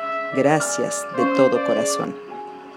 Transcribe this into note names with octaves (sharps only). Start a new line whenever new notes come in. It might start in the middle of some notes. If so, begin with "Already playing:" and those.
Already playing: E5
D5
C5
D5